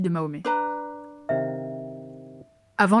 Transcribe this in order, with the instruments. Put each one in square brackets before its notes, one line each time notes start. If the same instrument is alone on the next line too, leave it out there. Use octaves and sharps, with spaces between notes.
[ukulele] D4 B4 A#5
[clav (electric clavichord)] C3 D#3 F5 [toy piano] E5